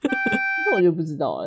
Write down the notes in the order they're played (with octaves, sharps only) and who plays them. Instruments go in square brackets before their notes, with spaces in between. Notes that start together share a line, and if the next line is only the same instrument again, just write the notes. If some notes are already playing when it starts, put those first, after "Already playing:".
[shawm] G5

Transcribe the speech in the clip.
那我就不知道了。